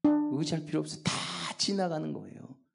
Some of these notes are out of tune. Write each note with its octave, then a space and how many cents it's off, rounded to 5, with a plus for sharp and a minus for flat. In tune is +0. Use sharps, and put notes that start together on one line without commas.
D4 +20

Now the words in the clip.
의지할 필요 없어. 다 지나가는 거예요.